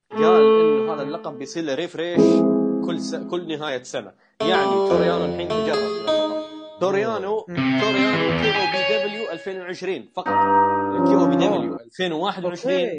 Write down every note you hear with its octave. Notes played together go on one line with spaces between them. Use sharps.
A3
E3 F3 G#3 C4 E4 G#4
A3
G3
F2
A3
G#4
D#4
C3
C5
C4
E3
E2
G4
G#5
C#5
G2 D#4
F3 C#4